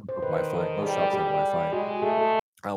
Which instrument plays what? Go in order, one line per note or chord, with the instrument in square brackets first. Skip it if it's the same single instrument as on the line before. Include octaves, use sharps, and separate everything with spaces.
[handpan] C5
[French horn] D#3 [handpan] B4
[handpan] A4
[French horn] G3 [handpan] G#4
[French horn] G3 [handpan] G4
[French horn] G#3 [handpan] F#4
[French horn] A3 [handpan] G#4
[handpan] A4